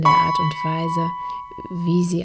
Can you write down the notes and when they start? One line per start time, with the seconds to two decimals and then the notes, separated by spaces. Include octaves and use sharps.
0.05 B5 C#6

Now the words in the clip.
der Art und Weise, wie sie